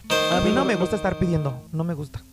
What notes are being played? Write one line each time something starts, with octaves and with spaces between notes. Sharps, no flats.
D#3 C5